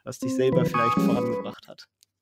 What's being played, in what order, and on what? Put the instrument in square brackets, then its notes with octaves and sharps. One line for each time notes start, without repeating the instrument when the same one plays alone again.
[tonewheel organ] C4
D#3 F3 B4
G#5 C#6 D#6
F3 G3 G#3 C#4
B4